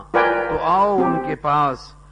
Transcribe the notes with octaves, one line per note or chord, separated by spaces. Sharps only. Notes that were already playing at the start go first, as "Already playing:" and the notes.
F4 A#4 B4 D5 G5 G#5
C4 G4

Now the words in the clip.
تو آؤ ان کے پاس۔